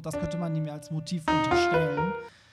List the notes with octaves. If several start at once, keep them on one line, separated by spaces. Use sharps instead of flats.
D4
D#4
F4
B4
A#4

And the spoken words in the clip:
das könnte man ihm ja als Motiv unterstellen.